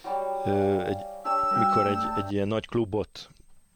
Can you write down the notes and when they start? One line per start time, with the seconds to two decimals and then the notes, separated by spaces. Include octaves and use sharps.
0.04 F#3 G3 D6
0.52 D5 F5 G#5
1.25 D4 G4 C#5 E6
1.51 G3 F#4 A#4 E5 G5
1.86 A3
2.03 A5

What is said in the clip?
ö, egy, mikor egy, egy ilyen nagy klubot